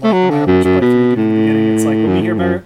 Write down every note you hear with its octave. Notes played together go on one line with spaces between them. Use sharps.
A3
F#3
D3
F#2
F#2
B2
A2
F#2
A2
F#2